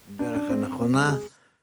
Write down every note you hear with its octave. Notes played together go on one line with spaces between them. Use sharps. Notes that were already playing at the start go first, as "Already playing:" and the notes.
D4
D4
C4
C4
C4
G#3
G#4